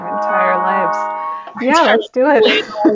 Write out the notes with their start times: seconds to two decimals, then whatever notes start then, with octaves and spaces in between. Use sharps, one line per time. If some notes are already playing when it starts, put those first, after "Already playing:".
Already playing: G#3 D#4 F#4
0.26 D#5 F#5
0.72 A#5 C#6